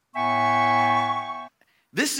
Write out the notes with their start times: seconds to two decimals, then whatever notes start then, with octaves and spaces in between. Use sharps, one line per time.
0.15 A2 B3 E5 G5 G#5 C#6